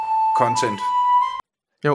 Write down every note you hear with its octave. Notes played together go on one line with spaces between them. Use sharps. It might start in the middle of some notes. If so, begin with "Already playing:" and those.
Already playing: A5
B5
C6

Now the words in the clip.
content. Jo.